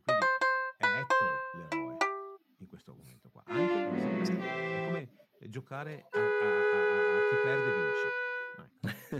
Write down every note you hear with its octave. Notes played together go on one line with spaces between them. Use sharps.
D#5
C5
C5
B4
C5
E4
G4
D4 F4
A2 C3 F3 F#3 G#3 B3
E3 G4 C5 E5
G#4 B4